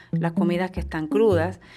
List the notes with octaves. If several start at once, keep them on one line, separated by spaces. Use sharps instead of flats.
E3
G3
C#2
A#6
C#4
G2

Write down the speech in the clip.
las comidas que están crudas,